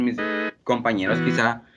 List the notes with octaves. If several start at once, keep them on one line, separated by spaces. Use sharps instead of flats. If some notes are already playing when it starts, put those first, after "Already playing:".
A3 D#4 G#4 B4 D#5
E3 B3 F#4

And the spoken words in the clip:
mis compañeros quizá